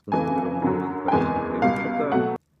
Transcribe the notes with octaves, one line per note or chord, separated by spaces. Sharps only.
F2 C#3 E3 A3 G#5
F#2 D3 F#3
G5
F#1 E2 C3 E3 G#3 G#5
C#2 B2 G3 F5
B2 F#3 A3 F#5